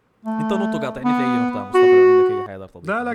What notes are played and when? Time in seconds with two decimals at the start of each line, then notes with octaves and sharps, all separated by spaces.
0.25 A3
1.05 B3
1.74 F#4